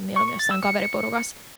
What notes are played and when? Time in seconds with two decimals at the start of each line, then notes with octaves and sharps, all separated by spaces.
0.16 C#6
0.28 C#6
0.39 A6
0.51 E6
0.62 C#7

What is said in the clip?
mieluummin jossain kaveriporukas.